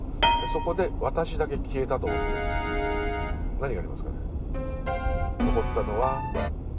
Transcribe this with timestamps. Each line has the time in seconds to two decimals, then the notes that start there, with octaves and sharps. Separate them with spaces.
0.23 A#5 D#7 G7
2.06 D#4 G#4 F5 F#5
4.54 C4
4.86 C5 F5 G5
5.39 B2 F#3 B3 C4
6.02 A5
6.35 A3 B4 D5 D#5 F5